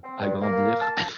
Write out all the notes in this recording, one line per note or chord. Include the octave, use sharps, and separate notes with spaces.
C4
G2
A#3
A5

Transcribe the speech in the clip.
agrandir